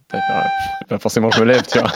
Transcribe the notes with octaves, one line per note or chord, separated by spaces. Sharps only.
G5